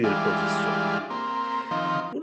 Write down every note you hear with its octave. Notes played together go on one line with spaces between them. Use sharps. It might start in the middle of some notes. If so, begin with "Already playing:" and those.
E3 G3 G#3 D4 F4
A#3 C4
D#3 F3 C4